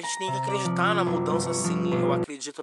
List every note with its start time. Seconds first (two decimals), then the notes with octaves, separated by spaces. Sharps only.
0.03 A#5
0.27 C3
0.48 D5
0.65 F3
0.91 G#6
1.07 F#1
1.30 G1
1.46 C#6
1.64 F3
1.91 B1